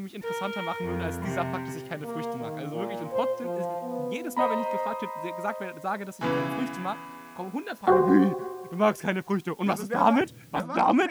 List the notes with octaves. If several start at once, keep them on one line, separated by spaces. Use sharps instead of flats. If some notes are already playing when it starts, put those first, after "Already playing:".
A#4
F2
C3
A#3
D#3
A#2
C5
F3
B3
C5 D#5 A#5 B5
E2 C#3 E3
F#4 G4 C5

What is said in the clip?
mich interessanter machen würden, als dieser Fakt, dass ich keine Früchte mag. Also wirklich, und trotzdem, ist, jedes Mal, wenn ich gefragt gesagt werde, sage, dass ich keine Früchte mag, kommen 100 Fragen, wie, du magst keine Früchte. Und was ist damit? Was mag damit?